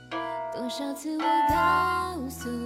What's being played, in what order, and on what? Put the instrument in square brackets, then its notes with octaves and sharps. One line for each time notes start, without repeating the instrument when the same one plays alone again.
[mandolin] A#3 E4
A3 D4
[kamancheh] C6 F6